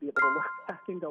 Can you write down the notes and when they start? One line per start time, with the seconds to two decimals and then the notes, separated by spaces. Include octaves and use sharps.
0.16 F6
0.19 C7
0.22 C6